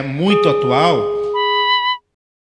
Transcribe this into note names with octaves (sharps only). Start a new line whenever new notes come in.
G#4
B5